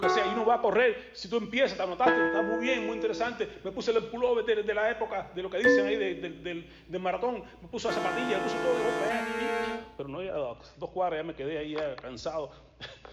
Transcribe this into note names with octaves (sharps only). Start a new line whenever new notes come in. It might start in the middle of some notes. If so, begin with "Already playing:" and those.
F#4 G#4 A4 F5
E4 B4 A5 E6 G#6
C#4 B4 A6
D3 E3 A3 F4
A3 A#3